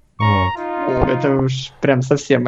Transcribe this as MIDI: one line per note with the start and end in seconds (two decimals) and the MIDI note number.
0.20 0.48 61
0.20 0.48 82
0.20 0.48 85
0.56 1.40 63
0.56 1.40 65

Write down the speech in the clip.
Вот. Ну, О, это уж прям совсем.